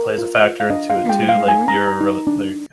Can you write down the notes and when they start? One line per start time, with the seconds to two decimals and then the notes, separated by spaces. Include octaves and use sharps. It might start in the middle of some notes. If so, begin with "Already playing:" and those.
Already playing: A#4
0.18 F4
0.44 F4
0.60 F5
0.70 D4 D#5
0.90 F5
0.96 F4
1.09 G5
1.23 C5
1.29 F5
1.48 D#4 G#5
1.68 A#5
1.75 D#4
1.88 A#5
2.01 D#4
2.27 D4